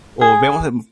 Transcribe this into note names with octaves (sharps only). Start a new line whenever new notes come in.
G#4